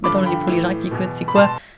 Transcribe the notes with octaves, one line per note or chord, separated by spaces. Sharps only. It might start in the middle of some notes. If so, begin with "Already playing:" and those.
G2 D3 F3 B5 D6
G5 B5
A2 E3
E2 B2
B5
B2 A5 C6